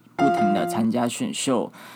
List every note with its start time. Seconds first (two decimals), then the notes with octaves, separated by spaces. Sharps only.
0.18 F3 F5
0.37 F3 F5
0.56 F3 F5